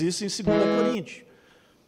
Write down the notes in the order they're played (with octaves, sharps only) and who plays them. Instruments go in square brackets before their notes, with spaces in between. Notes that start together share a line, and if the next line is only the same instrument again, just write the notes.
[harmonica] E3 [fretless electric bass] G#3